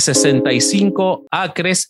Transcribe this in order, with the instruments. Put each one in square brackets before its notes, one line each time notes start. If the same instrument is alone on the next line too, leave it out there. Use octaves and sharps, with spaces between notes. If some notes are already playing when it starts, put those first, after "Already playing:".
[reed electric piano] C#4 D#4 G#4 C5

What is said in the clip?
65 acres